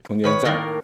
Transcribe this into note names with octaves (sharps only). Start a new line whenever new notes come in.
D#3 B4 C#5
A2 D#3 A#3 A#4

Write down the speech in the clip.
空间站，